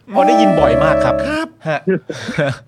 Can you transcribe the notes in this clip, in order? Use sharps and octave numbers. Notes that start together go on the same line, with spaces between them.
D#4 D5 E5 G5
C#2 C#5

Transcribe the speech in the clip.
อ๋อได้ยินบ่อยมากครับครับฮะ